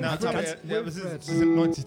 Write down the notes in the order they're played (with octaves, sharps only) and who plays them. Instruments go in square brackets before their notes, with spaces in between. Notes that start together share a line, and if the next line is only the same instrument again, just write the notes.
[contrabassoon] E3 [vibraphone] F#3 G#3 E4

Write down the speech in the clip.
Na, aber, sie, sind 90